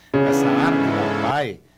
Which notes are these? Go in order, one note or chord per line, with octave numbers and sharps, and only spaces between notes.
C#3 E3 B3 D4
G#2 G#3 C#4 E4 A4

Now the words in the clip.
Essa arte da PAI